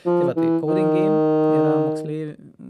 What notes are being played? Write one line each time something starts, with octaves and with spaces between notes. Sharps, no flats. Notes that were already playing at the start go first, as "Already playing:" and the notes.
F3
E3
D#3